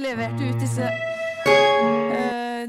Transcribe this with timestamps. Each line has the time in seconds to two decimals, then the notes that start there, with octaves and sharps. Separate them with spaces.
0.14 A#2
0.81 E5
1.46 G#4 C#5 G#6
1.77 D3 A#3